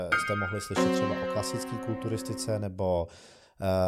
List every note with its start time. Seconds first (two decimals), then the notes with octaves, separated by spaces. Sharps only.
0.12 D#6 F6 G6 C7 C#7
0.76 F#3 C4 C5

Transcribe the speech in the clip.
jste mohli slyšet třeba o klasické kulturistice nebo Eh,